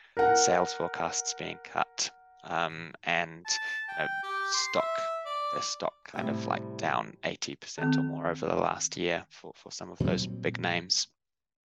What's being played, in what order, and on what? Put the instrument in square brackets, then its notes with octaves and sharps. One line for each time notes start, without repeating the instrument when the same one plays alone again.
[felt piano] A#4 F#5
[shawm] A5
G5
G4
C6
E5
D5
[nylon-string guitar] A2 C3 G3 E5
[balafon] D#3 C4
[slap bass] A#2 F#3 G3 C4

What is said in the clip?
sales forecasts being cut, um, and you know stock their stock kind of like down 80% or more over the last year for, for some of those big names.